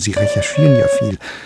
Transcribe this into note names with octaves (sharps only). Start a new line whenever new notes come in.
D5
C#5